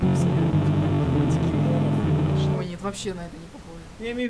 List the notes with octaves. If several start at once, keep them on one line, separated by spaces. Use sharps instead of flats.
F#2 C#3 F#3
F3
E3
G2 D3 D#3
D#3
D#3
D3
E2 C3
D3
D#3
E3
G#2 D3
F2 D3 D#3
D3